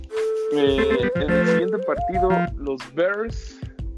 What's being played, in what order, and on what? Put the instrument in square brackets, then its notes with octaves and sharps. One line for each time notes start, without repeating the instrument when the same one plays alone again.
[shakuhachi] A4
[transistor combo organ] A3 C4 [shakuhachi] A4
[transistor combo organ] A3 C4
[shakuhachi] B4
[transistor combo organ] G3 B3
[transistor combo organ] F3 [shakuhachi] C5
[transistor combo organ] F3 A3 [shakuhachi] C5
[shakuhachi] B4
A4
C5
F5
F5
[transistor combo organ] F3 [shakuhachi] F5